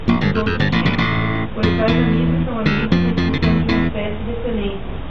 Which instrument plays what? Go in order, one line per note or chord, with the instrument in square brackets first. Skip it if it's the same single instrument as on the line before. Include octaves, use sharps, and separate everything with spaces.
[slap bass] A#1 A#2
G1 G2
E2
F2
G1 G2
A1 A2
A#1 A#2
G2
A1 A2
F2 F3
E2 E3
D2 D3
F2 F3
F2 F3
D3
E2 E3
E2 E3